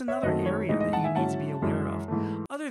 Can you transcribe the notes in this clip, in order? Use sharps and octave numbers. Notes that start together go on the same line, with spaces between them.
C#5 E5
F#2 D#3 F#3 A3 C4 D#5
C#5
A2 E3 G#3 D#4 D#5
D#5
F#5 A5
E5 G#5
G#2 F#3 C#4 E4 F#5 A5
F#2 E3 G#3
G#2 E3 A3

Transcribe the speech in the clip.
another area that you need to be aware of. Other